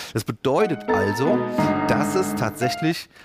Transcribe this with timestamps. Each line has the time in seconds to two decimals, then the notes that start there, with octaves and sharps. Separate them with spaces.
0.59 G#3 F#5
0.88 B3 A4 A#5 A6
1.25 B2 G#3 B3
1.58 G1 G#2 D#5 A#5
2.62 F5